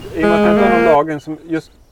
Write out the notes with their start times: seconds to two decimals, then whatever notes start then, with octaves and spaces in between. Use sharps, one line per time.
0.23 G#3
0.57 A#3